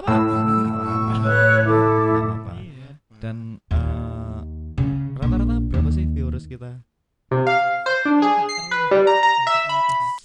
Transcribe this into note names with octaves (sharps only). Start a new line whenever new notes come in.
A2 E6
C#6
B4 C#5 F#6
E4 A4 D6
D#2
C#3
A#1
D#2
C3
F5
C5
D4
G#4
C7
B4
G3
A#5
A#5
E5
B5